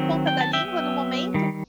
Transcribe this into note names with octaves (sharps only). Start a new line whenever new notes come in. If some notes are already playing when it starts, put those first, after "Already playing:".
Already playing: D#3 F#3 C4
G5
A5
E5 G5
F#3 B3
D#3 G3